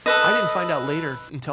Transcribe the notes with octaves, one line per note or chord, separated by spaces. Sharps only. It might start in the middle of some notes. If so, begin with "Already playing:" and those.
A4 B4 D#5